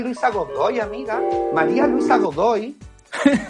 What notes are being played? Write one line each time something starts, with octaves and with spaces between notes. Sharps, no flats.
D#5 B5 C#6
G#4 C#5 C#6
F4 G4 A#4 C5 D5 G5
B3 D#4 F4 G#4 A#4
D#4 F#4 A#5 D6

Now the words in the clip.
Luisa Godoy, amiga, María Luisa Godoy,